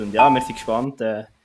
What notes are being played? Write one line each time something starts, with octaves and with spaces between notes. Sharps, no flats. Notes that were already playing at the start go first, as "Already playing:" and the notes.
A5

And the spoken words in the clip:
Und ja, wir sind gespannt, äh,